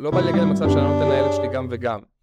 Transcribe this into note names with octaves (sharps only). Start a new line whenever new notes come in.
G#1 C3 E4 F#4
G3
F#2 D3 B3 D4 G4
G4 G#4 C#5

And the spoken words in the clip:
לא בא לי להגיע למצב שאני לא נותן לילד שלי גם וגם.